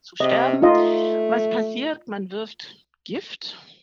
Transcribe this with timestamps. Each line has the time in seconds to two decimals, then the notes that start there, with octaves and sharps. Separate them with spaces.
0.20 C3 D#5
0.62 A3 D#4 F4 D#5